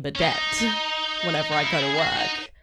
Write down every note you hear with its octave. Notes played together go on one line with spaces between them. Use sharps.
C#4
D#4
D#4
E4
G#4
G#4
F#4
D#4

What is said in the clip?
Birdette whenever I go to work.